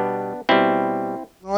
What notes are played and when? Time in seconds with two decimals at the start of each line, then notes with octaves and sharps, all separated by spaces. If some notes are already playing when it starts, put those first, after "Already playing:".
Already playing: B2 G3 B3 D4
0.49 B2 G3 C4 E4